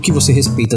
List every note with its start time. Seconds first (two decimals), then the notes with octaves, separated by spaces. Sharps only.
0.09 F#2 C#3 G3
0.46 B2 A3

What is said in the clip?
que você respeita